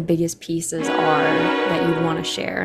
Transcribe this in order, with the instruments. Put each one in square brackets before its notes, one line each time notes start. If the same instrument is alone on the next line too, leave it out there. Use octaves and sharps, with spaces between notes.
[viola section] C#4 D#4 B4 [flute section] F#4 A#4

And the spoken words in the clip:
biggest pieces are that you'd want to share